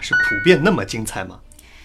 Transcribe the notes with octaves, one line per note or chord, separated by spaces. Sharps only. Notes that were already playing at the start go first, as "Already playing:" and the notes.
F#6
A#6
C#7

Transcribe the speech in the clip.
是普遍那么精彩吗？